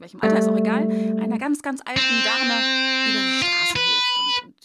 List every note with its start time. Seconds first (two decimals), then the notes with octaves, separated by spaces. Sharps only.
0.23 G3 A3
1.97 C4
3.42 F4
3.76 B4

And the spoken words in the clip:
welchem Alter, ist auch egal, einer ganz, ganz alten Dame über die Straße hilft. Und, und